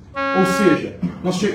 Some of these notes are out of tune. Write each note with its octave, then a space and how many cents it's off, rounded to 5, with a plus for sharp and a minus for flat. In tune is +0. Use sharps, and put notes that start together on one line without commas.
C#4 -20